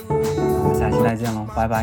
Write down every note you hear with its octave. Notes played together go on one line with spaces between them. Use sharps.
D2 A4
D3 A3 F#4
D2 A4
D3 A3 B4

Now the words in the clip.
那我们下期再见喽，拜拜。